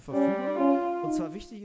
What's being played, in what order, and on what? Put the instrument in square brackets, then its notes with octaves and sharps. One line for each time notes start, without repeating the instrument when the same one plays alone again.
[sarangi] G3 [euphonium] C#4
[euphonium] C#4 [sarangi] F4
[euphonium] D#4